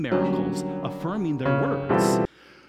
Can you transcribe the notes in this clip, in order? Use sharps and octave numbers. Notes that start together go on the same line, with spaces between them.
D3 F#3 G3 A#3 C#4
C#3
B2 E3 G3 C4 F4 A4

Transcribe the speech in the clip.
miracles, affirming their words.